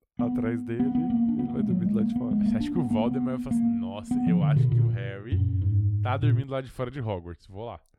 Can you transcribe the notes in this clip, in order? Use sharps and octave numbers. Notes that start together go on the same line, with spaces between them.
B3
B3
B3
A#3
D4
B3
A#3
G#3
F#3
G#3
A#3
B3
G#3
A#3
D4
B3
A#3
B3
A#3
B3
F3
D3
B2
A#2
F#2
G#2
A#2